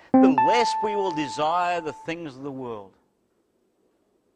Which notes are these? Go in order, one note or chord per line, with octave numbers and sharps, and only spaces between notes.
C4
A5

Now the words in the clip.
the less we will desire the things of the world.